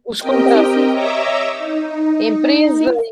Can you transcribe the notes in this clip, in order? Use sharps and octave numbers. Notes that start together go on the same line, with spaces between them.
C4 G4 A#4 D#5 G5
C#5 D#5 E5 A#5 D6 E6
D#4